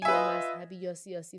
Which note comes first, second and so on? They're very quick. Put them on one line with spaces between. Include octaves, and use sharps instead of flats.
G#5 E5 B4 F4 D#5